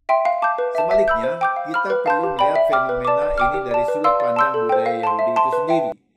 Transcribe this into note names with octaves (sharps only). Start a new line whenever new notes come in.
E5 G5 C6
F5
A5 D6 G6
B4
E5 A5
E5
B5 E6 G6
C5
G5 D6 G6
F5
B5 F6
B4
F5 A5 C6 G6
G4
D5 G5 B5
E5
G5 D6 F6
B4
D5 A5 D6
D5
G5 D6 F6
G4
D5 A5
B4
D5 F5 C6 E6
D5
A5 C6 E6 G6
A4
C5 G5
F5
A5 C6
E5
A5 C6
B4
E5 G5